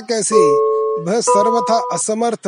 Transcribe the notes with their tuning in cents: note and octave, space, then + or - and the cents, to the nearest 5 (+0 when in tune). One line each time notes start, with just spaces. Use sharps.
A4 -10 C#5 +25 C#6 -30
B4 +0 B5 +0 D#6 -30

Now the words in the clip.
कैसे? वह सर्वथा असमर्थ,